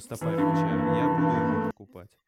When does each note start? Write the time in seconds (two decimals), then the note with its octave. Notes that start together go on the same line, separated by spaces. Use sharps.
0.21 E3
0.38 G2
0.53 G2
0.69 A#3
0.85 E3
1.01 G2
1.18 G2
1.34 A#3
1.49 A3